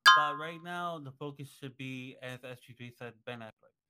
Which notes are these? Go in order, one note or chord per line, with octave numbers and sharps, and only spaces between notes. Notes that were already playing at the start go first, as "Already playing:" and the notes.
C6 D#6 F6 G6 G#6